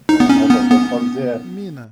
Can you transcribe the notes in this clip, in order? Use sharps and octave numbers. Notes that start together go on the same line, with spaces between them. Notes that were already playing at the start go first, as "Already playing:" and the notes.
D#4
B3
C#4
B3
B3